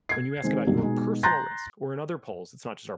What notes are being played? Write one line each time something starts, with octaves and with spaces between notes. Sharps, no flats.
G#6 C7
D#3 G#3 C4
F#1 C2 B2 D#3
B2 G#3 D#4
A#5 C6 F#6 G6 A6 A#6